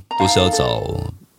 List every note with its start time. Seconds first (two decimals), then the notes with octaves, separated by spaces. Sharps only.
0.11 A#5
0.20 D#4 F5 A5
0.37 A4
0.53 A4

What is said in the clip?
都是要找